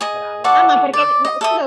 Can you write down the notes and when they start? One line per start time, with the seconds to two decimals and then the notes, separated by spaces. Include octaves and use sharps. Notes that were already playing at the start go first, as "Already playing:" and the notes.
0.01 G#4 D#5
0.44 F#4 A4 D5 F#5
0.93 D5
1.25 D#5
1.41 A4 E5 D#6